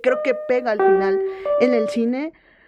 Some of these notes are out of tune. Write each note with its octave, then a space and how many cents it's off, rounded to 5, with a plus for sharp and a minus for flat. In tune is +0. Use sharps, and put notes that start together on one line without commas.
D#5 -35
G4 -25
D5 -10